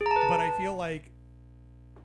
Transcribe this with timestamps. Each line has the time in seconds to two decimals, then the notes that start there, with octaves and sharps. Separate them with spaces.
0.01 G#4
0.06 A#5
0.11 A5
0.16 B4
0.21 A5